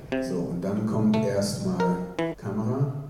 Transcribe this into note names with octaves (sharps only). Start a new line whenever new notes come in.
C3
A3
A#4
E3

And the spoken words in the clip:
So, und dann kommt erstmal Kamera,